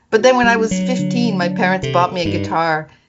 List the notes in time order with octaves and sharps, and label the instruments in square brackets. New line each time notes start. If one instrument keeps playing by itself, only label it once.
[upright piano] F#4
[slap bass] G3
[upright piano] D4
[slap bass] F#3
[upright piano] D3
D4
[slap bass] C3 [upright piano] A4
[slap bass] G2 [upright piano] D#4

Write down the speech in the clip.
But then, when I was 15, my parents bought me a guitar,